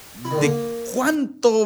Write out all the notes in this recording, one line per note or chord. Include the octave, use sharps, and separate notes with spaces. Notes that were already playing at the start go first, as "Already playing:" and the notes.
E4
D#3
D3
A#3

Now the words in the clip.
cuánto